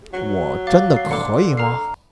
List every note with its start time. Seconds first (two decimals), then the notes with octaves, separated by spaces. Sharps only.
0.14 F#3
0.67 F5 D6 A6
0.97 C7
1.11 D3 C6 D6 C#7
1.57 A#5 F6 C7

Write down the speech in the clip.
我真的可以吗？